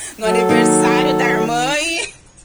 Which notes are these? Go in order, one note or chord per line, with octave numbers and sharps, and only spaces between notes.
F#3 A4
D#3 A#3 D#4